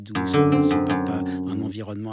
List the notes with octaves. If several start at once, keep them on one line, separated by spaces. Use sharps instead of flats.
F#2
D3
C4
F#2
F#2